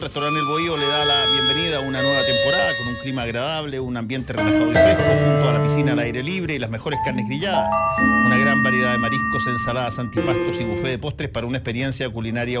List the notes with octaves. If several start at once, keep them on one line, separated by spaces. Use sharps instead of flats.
D6 D#7
A4 G#6
C#5 A#6
D#4
F2 C5 E5
D3
A5
G#3
E5 G#5 A#5
D6
A3 C4 D4 A#6
F3